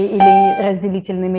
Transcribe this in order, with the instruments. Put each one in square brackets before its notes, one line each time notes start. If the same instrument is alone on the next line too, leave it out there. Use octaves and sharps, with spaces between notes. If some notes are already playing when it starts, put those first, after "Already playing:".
[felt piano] G5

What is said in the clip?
или разделительными